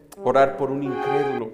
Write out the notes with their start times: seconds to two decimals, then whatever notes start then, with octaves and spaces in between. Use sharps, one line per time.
0.18 G3
0.85 F#4 G#4 G5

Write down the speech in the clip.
orar por un incrédulo?